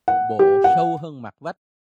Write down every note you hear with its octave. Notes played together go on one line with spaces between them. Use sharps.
F#5
G4
F#5